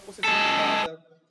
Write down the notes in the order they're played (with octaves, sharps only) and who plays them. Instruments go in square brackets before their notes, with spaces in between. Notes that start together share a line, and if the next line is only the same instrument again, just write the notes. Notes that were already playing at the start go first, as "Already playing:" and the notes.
[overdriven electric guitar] G#3 A4